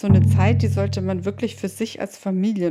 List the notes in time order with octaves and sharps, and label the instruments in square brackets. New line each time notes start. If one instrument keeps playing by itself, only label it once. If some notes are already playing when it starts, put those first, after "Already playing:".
[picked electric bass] G2 C#3 A3